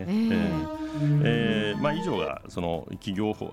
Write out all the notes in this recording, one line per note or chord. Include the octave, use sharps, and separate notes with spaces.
D#4
D3
G#3
A5
A#4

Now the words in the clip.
えー、えーえーまあ、以上がその企業